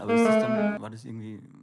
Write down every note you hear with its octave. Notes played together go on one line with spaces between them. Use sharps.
A#3
A3
A3
G#3